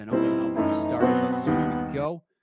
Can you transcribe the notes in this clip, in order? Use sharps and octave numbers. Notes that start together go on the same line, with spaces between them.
B2 G3 C4 D#4 E4
F#2 E3 A3 D#4 E4
B2 F#3 B3 C4 F#4
D#2 D#3 G3 B3